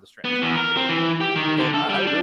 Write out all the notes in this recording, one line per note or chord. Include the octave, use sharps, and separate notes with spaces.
B3
E2
A#4
C4
E3
G4
D#3
D3
A4
G3
D4